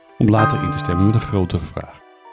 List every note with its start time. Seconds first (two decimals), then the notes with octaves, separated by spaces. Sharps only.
0.37 D3 G5 C6 D#6 G6